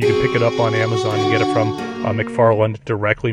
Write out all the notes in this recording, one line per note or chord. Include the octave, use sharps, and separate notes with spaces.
C4 F#4 G#4
D3
A#3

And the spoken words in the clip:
You can pick it up on Amazon and get it from uh, McFarland directly.